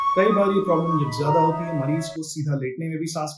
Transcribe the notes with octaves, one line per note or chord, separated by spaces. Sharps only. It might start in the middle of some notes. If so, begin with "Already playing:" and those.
Already playing: C#6
C#5
D#4 D#6
C#6
D#4 D#6
D#4 C#6
D#4
D#4 B5
F#4 A#5
D#4
E5
C#5
D#4
C#5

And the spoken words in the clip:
कई बार ये प्रॉब्लम जब ज़्यादा होती है, मरीज़ को सीधा लेटने में भी सांस